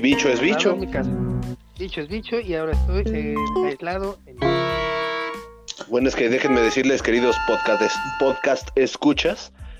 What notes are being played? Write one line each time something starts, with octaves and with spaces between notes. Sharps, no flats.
A#3 C4
F1 B2 F#3 G3
C2
A3
C6
F#4
C#3 F3 E4 A#4 C#6
G#4
A5 F6